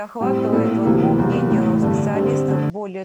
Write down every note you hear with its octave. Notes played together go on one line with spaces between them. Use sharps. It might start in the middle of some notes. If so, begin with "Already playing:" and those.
A2 G3 C4
A#2 A3 E4 A4
D2 C3 E3 A#3
E1 E2 C3 G3 A#3
A1 A2 E3
G2 D3 A3 D4
D3 G3 C4
D3 A3